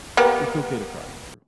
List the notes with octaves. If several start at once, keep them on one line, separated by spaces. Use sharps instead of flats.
A#3 B3 G4